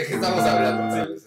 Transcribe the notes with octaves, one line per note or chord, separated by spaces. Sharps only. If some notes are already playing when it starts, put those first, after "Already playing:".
A2
A2 F5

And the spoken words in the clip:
qué estamos hablando Sí, vez?